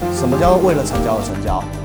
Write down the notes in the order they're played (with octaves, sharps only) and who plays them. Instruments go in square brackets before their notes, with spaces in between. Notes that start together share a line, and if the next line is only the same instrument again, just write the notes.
[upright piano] F3 F4
G4
G#3 G4
G4
D#3
A#3 G4